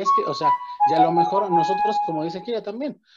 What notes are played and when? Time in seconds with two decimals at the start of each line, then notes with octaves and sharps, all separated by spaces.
0.06 C#6
0.43 B5
0.80 G#5
0.98 F#5
1.16 G#5
1.34 B5
1.52 G#5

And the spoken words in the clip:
es que, o sea, y a lo mejor nosotros, como dice Kira también,